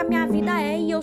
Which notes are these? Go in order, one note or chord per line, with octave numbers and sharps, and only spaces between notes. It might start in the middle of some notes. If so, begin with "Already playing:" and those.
Already playing: G#4 C5
A#3
G#3